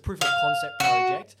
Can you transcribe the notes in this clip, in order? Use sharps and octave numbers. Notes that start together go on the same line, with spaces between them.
F5
F#4